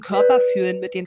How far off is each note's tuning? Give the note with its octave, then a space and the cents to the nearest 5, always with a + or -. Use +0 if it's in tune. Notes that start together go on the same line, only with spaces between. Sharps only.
B4 +0 D5 +0